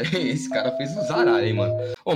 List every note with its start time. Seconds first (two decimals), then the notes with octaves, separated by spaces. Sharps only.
0.17 C4
0.51 E5
0.96 D#5
1.15 F4
1.41 A2
1.57 D#5
1.79 B4